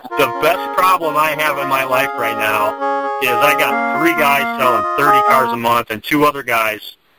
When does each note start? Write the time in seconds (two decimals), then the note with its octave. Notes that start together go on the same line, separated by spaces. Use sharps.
0.11 F4 A#4
0.34 C#4
0.56 G#4
0.79 C#4
1.01 C#4 A#4
1.24 C#4
1.31 A#4
1.46 F4
1.61 D#5
1.69 C#4
1.91 G#4 F5
2.14 C#4
2.21 D#5
2.36 G#4
2.51 A#4
2.59 C#4
2.81 G#4 C#5
3.03 G#4
3.26 G#4 D#5
3.48 C#4
3.70 A#3 F5
3.94 F4
4.16 A#3
4.38 A#3
4.61 F4 D#5
4.83 F4
5.05 G#4 D#5
5.27 A#3 F5